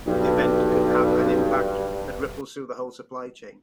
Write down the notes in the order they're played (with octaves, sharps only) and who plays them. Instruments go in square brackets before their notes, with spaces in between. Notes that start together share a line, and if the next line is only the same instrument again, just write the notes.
[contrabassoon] B1 [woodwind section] G2